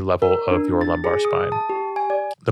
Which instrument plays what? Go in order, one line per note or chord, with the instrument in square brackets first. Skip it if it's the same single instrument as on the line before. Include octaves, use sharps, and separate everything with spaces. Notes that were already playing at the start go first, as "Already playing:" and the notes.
[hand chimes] A#4
D4
A6
G#4
D#6
A5
G4
G#5
D5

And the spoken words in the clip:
level of your lumbar spine. The